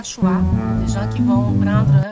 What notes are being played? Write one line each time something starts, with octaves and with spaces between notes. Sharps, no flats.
F#3
E2
A2
A1
A2
B3
A#2
G2
B2
C#3